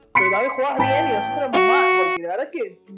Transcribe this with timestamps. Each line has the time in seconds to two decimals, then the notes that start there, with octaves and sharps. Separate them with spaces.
0.15 C6 B6 C#7
0.78 A1 G5 A5 B6
1.53 F#4 F5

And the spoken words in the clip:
pero también jugabas bien y nosotros éramos más, porque la verdad es que